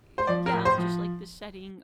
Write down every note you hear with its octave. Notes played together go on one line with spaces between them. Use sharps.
C5
F3 D5
A#4
A2
C5
F3